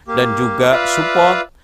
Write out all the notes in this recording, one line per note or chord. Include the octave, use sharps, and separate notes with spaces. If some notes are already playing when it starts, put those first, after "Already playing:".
A#3 G4
F4 B4 D5 E5 F5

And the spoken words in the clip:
dan juga support